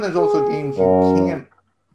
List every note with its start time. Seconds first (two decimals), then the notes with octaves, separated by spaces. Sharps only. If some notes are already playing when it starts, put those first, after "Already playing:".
0.19 G#4
0.78 F#2 A#4